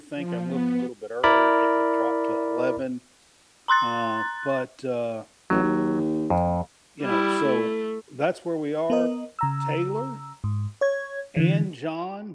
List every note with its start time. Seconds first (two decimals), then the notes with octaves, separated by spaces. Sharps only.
0.15 F3
0.45 B3
1.24 E4 A#4 D5 B5
3.68 A#5 C6 F#6 A6
5.50 A1 F#3
5.63 D#2
6.30 F2
7.03 G3 E4
7.46 A3
8.90 B3 A#4 D#5
9.39 C#3 A#5 E6
10.44 G#2
10.81 C#5 G#6
11.37 D3 E3